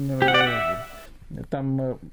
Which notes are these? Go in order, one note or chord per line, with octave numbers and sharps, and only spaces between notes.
G4
F#5
D5
F#5
E5